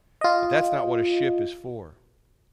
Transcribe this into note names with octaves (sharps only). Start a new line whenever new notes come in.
F4 D#5